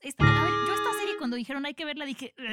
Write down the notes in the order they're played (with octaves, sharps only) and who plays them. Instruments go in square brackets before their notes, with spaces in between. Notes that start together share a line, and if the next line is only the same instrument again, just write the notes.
[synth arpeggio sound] D2 A2 [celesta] E4 F6 A#6 [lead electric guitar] G#4 [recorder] D6